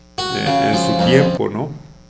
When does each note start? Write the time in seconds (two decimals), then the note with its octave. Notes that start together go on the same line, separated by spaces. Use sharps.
0.18 F#4
0.46 C#3
0.73 F3
0.99 F2